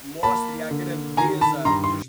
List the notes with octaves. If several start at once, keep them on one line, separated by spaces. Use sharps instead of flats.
A#3 A5 B5
D3
D#3 G#5 A#5
A5 B5
G2 A#5 C6
C6